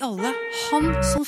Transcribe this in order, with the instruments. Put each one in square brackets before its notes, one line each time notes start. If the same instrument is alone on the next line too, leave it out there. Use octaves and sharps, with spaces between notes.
[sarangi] A#4
[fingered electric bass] C2 [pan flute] F#3 [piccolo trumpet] E6